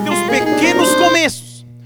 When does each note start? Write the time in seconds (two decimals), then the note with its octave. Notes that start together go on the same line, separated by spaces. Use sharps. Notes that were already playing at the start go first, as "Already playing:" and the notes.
Already playing: G3 G#3
0.11 F4
0.28 A#3 G#4
0.40 D#4
0.46 G#4
0.52 D4
0.64 C4 A#4
0.76 D4
0.81 C5
0.87 D4
0.99 D#4